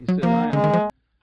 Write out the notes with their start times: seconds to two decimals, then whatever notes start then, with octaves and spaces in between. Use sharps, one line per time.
0.08 F#3
0.23 F3 A#3
0.53 D3 G#3
0.64 D#3
0.73 F3